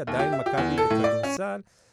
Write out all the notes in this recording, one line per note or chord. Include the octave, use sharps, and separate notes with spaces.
D#2
G4
E5
G4
E2
A4
A2
D5
C#4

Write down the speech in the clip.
עדיין מכבי בכדורסל,